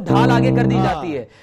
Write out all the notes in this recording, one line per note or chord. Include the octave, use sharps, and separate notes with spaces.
C2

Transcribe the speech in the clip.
ڈھال آگے کر دی ہاں۔ جاتی ہے